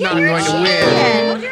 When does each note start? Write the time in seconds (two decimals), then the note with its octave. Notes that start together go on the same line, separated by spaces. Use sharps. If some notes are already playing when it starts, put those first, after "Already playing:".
0.11 E3
0.67 D5
0.81 B2 E4 G4 A#4
1.14 A3